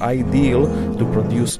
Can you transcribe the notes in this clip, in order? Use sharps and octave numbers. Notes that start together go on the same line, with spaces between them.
E2 G#3 A#3 C4
G#2 B2 D3 E3 F3 G#3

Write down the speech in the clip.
ideal to produce